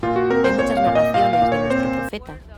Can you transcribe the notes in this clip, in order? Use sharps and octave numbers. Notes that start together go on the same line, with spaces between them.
A#2 F4
F#4
C4 A#4
C5
A#2 C#5
F5
A#2
D#5
A#2 F5
F5
A#2
C#5
C4 C5